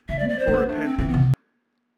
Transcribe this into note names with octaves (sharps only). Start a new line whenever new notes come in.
D3 E5
D5
C4
D5
C5
A3
B3
A3 D4
C4
E3 C4
B3
C3